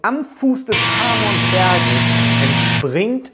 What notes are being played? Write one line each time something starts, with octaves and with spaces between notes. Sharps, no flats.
A#2 E3